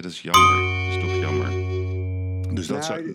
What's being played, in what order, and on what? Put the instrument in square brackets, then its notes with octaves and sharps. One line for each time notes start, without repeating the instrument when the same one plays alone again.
[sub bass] F#2 [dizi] F#4 [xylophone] C6 D#6 [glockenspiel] C#7 D7 G7